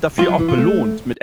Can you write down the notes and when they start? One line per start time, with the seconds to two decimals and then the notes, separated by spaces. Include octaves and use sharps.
0.19 F4
0.29 F#3
0.39 E3
0.48 F4
0.58 A3